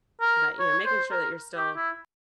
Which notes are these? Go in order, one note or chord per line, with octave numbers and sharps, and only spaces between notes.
A#4
C#5
C5
A#4
G4
E4